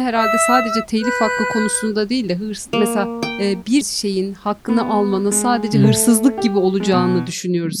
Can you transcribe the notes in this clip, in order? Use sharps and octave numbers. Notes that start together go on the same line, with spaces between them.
E5 E6
B4 F#6 G6
A#3
G5
B3
G#3
A3
G4
G#3
B2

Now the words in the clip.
herhalde sadece telif hakkı konusunda değil de hırs mesela bir şeyin hakkını almanın sadece Hı. hırsızlık gibi olacağını düşünüyoruz.